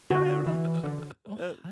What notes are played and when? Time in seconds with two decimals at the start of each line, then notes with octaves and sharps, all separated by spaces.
0.10 D3 F#4
0.46 E3
0.84 D3